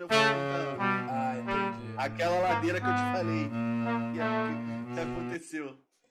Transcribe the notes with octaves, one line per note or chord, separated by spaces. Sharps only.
C#3 A3
B2 G3
A#2
G3
A2
G#2 A#3
B3
A2
A#2
A#3
A#2 A3
B2